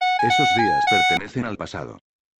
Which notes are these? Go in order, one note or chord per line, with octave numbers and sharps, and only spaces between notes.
F#5
G#5
F#5
G#5
F#5